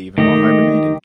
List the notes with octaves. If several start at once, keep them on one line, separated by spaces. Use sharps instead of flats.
D#3 A3 G4 D#5